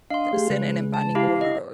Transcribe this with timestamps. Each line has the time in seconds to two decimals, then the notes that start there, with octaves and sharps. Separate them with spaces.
0.10 D4 D#5 F5 C6
0.33 A3 G4 G#4
0.50 C#3 G#3 B4
0.94 A5
1.15 E4 G4 F5
1.41 D#5